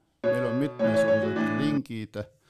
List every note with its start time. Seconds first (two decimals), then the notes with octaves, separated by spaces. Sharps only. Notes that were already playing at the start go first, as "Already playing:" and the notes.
0.24 B2 C#5
0.79 A2 E3 C#5
0.94 C#5
1.08 C#5
1.22 F#4
1.36 A2 E3 D4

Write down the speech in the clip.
meil on mitmesugused ringid,